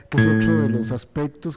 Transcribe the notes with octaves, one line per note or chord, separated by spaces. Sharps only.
A2 G#6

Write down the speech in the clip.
Que es otro de los aspectos